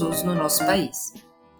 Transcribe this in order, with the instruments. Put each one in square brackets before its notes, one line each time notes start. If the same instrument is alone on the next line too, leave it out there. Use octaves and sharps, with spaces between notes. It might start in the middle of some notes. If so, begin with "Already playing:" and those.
Already playing: [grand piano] D#3 G3 C4 [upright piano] D5
[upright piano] D#5
D5
[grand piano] D#3 [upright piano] F5